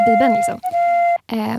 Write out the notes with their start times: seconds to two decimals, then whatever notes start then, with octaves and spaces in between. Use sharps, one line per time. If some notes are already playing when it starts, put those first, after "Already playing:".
Already playing: F5
0.64 F#5
0.72 F5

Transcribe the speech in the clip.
Bibeln. Liksom. Eh,